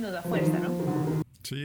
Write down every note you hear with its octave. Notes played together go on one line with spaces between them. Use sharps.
F3
D#3
F3
D#3
D3
D#3
D#3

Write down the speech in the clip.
nos da fuerza, ¿no? Sí,